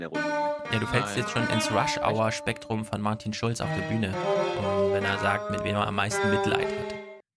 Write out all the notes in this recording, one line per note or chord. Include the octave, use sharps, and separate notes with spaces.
D4
A#3
G#3
A#3
D4
D#4
D4
D#3
F3
G3
F3
G3
A#3
G#3
G3
G#3